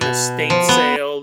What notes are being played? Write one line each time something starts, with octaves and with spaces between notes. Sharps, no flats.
B2
F3
B3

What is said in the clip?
an estate sale